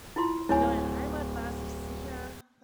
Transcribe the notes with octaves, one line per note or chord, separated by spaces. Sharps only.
E4 F4 C6
D1 E4 C#5 G#5